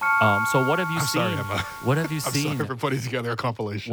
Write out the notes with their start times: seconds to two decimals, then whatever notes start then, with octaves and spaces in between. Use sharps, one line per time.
0.01 A5 C#6 F6 C#7